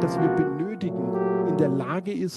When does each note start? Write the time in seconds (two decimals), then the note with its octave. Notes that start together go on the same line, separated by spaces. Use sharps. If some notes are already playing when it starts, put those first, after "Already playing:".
Already playing: C#2 C3 F3 A#3
0.16 F#4
0.80 A#2 F#3 A3
1.12 G4